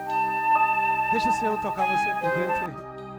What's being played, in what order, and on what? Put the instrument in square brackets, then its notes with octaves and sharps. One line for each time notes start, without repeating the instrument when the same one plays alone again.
[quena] A5
G#5
C5
A5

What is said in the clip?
Deixa o Senhor tocar você por dentro aí.